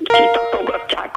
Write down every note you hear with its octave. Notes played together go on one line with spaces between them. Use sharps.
A#4 F5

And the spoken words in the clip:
kitapogatják